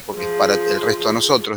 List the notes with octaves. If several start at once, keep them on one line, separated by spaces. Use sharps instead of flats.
F3 G#4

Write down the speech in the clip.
porque es para el resto de nosotros,